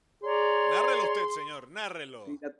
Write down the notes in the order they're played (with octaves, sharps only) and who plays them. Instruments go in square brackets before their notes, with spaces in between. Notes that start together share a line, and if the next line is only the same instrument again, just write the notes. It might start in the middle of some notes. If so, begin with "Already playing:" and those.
[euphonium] G#4 [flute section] C#5 D5 A#5 [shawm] C6